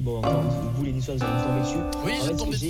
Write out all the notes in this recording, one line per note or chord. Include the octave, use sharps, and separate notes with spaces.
D#3 C#4 F4 D5 D#5
B3 C4 D4 G#5 D6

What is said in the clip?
Bon, vous les Niçois, vous allez me tomber dessus. Oui, j'ai tombé dessus.